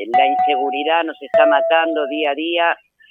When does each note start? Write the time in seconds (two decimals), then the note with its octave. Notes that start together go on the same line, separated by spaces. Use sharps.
0.14 F#5
0.39 F#5
1.34 E5